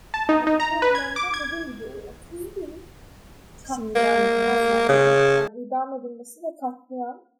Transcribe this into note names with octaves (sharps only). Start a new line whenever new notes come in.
A5
D#4
D#4
A#5
B4
G#6
D6
G#6
A#3
C#3